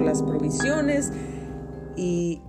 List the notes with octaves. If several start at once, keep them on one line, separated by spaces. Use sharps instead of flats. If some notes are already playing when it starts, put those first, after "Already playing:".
Already playing: C2 C3 D#3 G#3 B3
G#6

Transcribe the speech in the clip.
las provisiones y